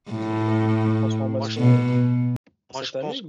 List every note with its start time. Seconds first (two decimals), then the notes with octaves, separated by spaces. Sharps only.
0.11 A2
1.58 B2